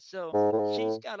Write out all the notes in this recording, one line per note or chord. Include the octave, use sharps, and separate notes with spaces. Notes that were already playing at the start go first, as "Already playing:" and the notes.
G#2
A2
G#2
A2